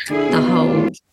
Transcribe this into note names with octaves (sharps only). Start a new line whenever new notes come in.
D3 E4 G#4
B2
B2 D4 F4
A2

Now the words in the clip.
the whole